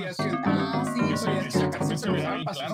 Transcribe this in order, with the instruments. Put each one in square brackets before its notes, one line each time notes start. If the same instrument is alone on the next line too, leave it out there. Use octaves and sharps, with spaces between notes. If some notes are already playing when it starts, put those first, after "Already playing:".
[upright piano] G#1 [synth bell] B3
[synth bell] C4
[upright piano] G2 D#3 G3 [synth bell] C#4
[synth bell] C4
[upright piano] G#1 [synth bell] B3
[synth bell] A#3
[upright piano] G2 D#3 G3 [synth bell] A3
[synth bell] A#3
[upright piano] G#1 [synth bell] A#3
[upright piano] F#2 D3
G#1
F#2 D3
[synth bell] C4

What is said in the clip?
es que... Ah, sí. Es que la casa también se siempre bien para claro.